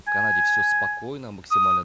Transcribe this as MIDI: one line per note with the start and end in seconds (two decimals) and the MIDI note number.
0.08 1.08 80
1.51 1.77 87